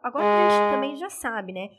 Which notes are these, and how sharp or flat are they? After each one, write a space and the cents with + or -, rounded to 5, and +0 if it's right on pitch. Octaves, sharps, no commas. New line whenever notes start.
G#3 -10